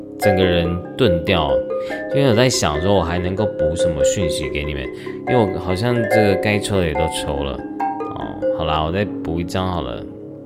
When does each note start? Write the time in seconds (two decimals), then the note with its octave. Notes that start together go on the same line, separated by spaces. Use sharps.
0.22 C5 D5 F#5
0.43 F#4
0.65 A4
0.85 D4
1.06 C5
1.28 F#4
1.49 C5
1.70 A4
1.90 D4 D#5
2.11 C5
2.33 F#4
2.54 F#4
2.75 F#4 D#5
2.96 D4
3.17 F#4
3.38 C5
3.59 C5
3.79 C5
4.00 C5
4.22 F#4
4.43 F#4
4.64 F#4
4.85 F#4
5.06 F#4
5.27 F#4 D5 F#5
5.48 F#4
5.70 F#4
5.91 F#4 D5
6.04 D#5
6.11 C5 D5 F#5
6.32 F#4
6.54 F#4
6.75 F#4
6.95 C5 F#5 A5
7.17 D4
7.37 D4
7.59 D4
7.80 D4 G5 A#5
8.00 A4
8.21 D4
8.42 C5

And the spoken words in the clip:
整个人顿掉，因为我在想说我还能够补什么讯息给你们，因为我好像这个该抽的也都抽了哦。好啦，我再补一张好了。